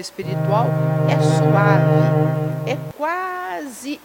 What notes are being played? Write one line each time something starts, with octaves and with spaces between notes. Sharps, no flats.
C3 D#3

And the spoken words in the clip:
espiritual é suave, é quase